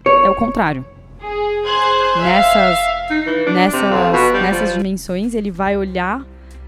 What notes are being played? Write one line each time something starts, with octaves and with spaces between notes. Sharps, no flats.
C#5
G#4
G#4 C5 F#6 G#6
E5 F5
D#4
E3
D4
C3
F2
B2
G3
F3